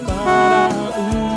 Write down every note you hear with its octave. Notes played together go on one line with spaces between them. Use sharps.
F#4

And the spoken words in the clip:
para un